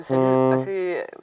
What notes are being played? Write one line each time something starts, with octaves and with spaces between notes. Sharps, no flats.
C3